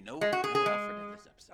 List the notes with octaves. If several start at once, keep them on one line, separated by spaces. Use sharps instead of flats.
G#3
F#4
G#4
G#4
G#3